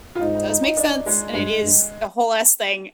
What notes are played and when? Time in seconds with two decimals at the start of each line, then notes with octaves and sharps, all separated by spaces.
0.15 F4
0.20 G#2 D#4
0.35 D#4
0.49 D#4
0.62 D#4
0.77 D4
1.06 G#3
1.34 G2 G#3
1.62 G2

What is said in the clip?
does make sense. And it is a whole ass thing.